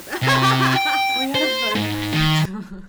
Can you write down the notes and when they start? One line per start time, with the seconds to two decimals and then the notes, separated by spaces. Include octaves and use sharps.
0.22 C3
0.76 G5
1.35 C5
1.75 G#2
2.13 D#3